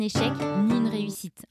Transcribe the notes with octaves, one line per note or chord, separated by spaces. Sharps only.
G#2 C#3 G3 B3 C#4 D4
D3 D4
D#3 G3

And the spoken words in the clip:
échec ni une réussite.